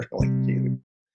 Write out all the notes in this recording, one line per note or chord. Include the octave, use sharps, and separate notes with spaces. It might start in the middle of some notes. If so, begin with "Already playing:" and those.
C3 G3